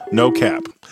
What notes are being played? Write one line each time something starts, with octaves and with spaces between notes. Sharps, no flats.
F#5
G4
E4